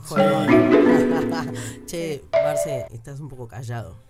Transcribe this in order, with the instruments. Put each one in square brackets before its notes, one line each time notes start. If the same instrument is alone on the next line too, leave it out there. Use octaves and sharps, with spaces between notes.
[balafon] G3 C#5 G5
B3 C#4 D#4 E4 F#4 E5
D4 F4 G#4 A4 B4
B3 C#4
D5 E5